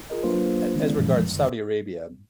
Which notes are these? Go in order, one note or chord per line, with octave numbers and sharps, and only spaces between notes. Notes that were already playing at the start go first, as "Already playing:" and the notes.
F4 G#4 A#4 D#5
F#3 A#3 D4 F4 B4 C5
D#3 G#3 B3 C#4 E4 D5
F#2 A#2 E3 F3 G#3
D3 D#3